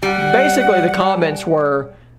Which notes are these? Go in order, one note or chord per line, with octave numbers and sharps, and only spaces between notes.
G3 F#5 G5
A5
G#5
G5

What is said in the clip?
basically the comments were